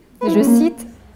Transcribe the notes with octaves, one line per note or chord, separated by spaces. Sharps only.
B4
E4
G#3
C#4
A#3